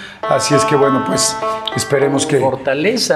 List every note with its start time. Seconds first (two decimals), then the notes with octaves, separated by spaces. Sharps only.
0.23 A3
0.52 A3
0.82 A3
1.12 A3
1.42 A3
1.72 G4
2.02 D#3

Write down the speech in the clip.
Así es que bueno, pues esperemos que... Fortaleza.